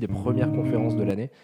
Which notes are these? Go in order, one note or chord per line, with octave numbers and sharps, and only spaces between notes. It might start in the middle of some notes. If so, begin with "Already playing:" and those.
G2
A2 D#4
D3
C#3
C3
B2
A#2